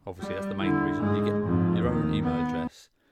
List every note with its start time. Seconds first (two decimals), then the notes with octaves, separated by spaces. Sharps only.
0.20 G3
0.59 D3 E4
0.96 G#2 G#3
1.44 F2 G#2
1.85 D#2 D#3
2.22 B3